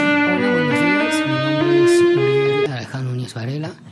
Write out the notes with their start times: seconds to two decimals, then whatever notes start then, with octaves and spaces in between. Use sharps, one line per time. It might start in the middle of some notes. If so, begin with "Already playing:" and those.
Already playing: D4
0.39 B3
0.71 D4
1.00 D#4
1.30 D#4
1.61 F4
2.20 G#4